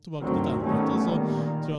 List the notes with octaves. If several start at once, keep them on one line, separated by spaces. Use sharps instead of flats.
D2 G2 D#3 F#3 C4
G#2 D#3 G3 A3 B3 C#4
A#2 D#3 G3